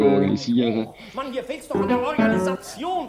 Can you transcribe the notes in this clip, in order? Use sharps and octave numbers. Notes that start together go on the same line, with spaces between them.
C#3
G3
B3
A3
F#3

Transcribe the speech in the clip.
organisieren. Mann, hier fehlt's doch an der Organisation.